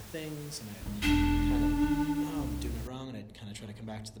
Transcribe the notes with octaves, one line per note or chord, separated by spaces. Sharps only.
F#3 G#3
E1 G#3 D4
D#3
C2